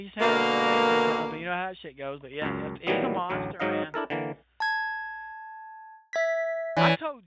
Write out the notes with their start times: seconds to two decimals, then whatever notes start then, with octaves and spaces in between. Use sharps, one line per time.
0.20 B2 D3 A#3
2.42 C#2 F#2
2.87 A#2 D#3 E3 F#3 G3 B3
3.30 A1 D2 F#3
3.59 G#2 F#3 D#4 D#5 F5
3.94 D4 E4 A4 A#4
4.10 D3 E3 A#3
4.60 A5 G#6
6.13 E5 G#6 B6
6.77 E3 C#5 D5